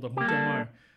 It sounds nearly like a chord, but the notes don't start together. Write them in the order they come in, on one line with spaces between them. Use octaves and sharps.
G4 A#3 G3 A4 D4